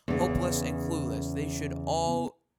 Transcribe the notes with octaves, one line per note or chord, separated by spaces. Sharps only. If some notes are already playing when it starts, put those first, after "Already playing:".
E2 C#3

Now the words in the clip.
hopeless and clueless. They should all